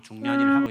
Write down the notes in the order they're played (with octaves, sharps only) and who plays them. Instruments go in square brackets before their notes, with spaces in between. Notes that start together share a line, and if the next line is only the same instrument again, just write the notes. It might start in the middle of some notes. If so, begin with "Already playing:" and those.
[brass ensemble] C#4